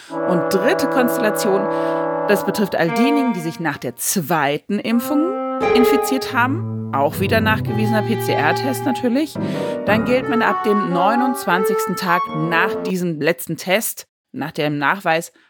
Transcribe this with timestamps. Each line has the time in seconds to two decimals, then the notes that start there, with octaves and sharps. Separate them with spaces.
0.10 E3 C#4 D4 E4
2.86 A#3
4.91 C4
5.61 G#4 A4 D#5 G5
6.30 A2
7.11 E2 G2 C3 E3
7.67 A#2 G4 G#5
9.35 D#3 F#3 G3 C4 E4
9.53 B3 D4 F#4 A#4 D5 D#5
9.87 D1 C2 C#4 D#6 F6 A#6
10.22 A4
10.44 F#4
10.89 C#4
11.16 G4
11.51 A4
12.06 C#6
12.24 D#2
12.50 A3
12.67 F2